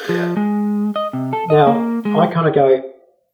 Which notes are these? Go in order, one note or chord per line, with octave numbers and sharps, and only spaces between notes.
F3
G#3
D#5
C3
A4
D#5
A#3
G#3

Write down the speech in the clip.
Yeah. Now, I kind of go,